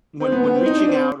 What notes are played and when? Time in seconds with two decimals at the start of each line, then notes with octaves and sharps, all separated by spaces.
0.20 C4
0.32 B3
0.44 B3
0.54 C4
0.66 D#4
0.77 D4
0.88 C4